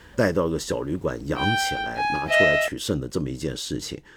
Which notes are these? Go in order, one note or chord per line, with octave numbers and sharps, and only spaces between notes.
G5
G#5
D#5 E5